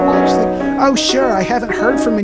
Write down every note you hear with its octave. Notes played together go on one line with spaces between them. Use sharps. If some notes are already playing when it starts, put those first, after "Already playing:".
Already playing: F#2 F#3 B3
C#4
D#4
C#4
D#4
F#4
D#4
F#4
D#4
C#4
D#4